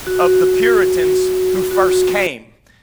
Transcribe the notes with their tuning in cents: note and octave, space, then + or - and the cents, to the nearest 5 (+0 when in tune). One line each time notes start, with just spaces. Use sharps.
F#4 +0
F#4 -10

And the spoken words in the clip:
of the Puritans who first came,